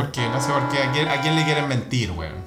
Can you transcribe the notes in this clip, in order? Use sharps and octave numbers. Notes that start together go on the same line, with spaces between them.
D#3 C#4 D4 E4
F5 G5 B5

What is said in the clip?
por qué, no sé por qué. ¿A quién, a quién le quieren mentir, weón?